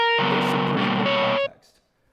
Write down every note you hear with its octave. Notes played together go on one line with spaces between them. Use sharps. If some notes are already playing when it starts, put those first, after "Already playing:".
Already playing: A#4
C#3 F#3 B3
B2 G3 A#3
C#5